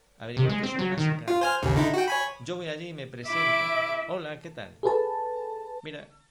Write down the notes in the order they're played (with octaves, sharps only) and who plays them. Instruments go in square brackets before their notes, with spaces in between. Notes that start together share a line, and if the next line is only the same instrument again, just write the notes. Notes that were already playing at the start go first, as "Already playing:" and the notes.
[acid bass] C3
G#3
C4
F#3
D#3
[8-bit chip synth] F4
C5 G#5 F6
A1 D#2 C#3
D3 D#4 E4
F#4 G5
C#5 G#5 B5
[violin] E4 D6 [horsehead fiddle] E5
[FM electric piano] G#4 A4 B4 A5